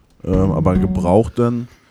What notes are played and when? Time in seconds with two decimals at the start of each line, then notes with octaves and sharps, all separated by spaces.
0.33 D#3
0.75 F#3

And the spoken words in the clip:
ähm, aber gebraucht dann,